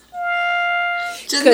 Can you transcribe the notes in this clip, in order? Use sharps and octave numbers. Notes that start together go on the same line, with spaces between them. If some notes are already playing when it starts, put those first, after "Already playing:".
F5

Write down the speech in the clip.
真的啊。